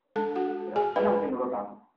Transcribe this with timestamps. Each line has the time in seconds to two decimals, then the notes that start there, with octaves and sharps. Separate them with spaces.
0.16 G#3 D4 A4 A5
0.36 F#4 F#5
0.76 G#4 G#5
0.96 B4 B5